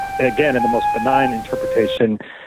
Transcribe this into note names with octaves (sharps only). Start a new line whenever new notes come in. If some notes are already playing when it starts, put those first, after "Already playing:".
Already playing: G5
G#5
G5
C5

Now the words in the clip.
again in the most benign interpretation,